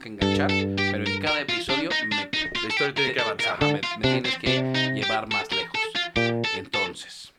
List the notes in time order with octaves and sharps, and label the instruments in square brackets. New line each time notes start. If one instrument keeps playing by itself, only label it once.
[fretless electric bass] G2 [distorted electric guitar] A4
[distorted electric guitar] A4
G4
A#4
A#4
F4
D4
D#4
D4
D#4
F4
A4
G4
A#4
A4
A#4
[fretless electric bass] D3 [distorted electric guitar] A4
[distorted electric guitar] F4
[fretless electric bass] C3 [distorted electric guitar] D4
[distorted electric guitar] C4
[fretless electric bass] C3 [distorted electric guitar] D4
[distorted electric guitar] D#4
G4
A4
A#4
A4
F4
[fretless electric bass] A#2 [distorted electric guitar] G4
[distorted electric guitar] A4
A4